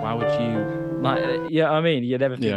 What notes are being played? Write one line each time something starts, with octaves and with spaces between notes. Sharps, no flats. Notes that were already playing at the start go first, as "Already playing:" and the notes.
Already playing: D3 F5
D3 D5
E3 C5
E3
C5
B4